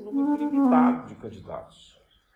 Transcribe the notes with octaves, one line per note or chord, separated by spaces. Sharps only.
C#4
D4
D4
C#4
B3